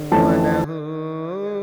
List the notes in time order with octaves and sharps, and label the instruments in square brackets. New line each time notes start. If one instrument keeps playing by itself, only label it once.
[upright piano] F2 E3 A3 C#4 A5